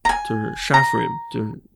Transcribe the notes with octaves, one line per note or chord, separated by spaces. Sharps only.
A#5
G#5
A#5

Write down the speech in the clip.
就是 saffron，就是